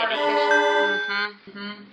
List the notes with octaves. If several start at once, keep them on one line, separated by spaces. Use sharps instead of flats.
D4 G#4 B5
G6